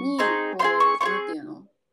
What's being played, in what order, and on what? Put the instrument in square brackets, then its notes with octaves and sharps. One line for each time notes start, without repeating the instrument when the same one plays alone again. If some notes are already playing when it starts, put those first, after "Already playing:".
Already playing: [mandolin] C#6
C4 D#4 G#4
C4 F4 G#4 C6
C#6
C4 F4 C#6
G#4